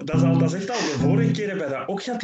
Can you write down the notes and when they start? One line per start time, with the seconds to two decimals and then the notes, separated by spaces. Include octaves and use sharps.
0.13 C3 E3 C4
0.99 C3 E3 C4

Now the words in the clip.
Dat is, al, dat is echt al de vorige keer hebben we dat ook gehad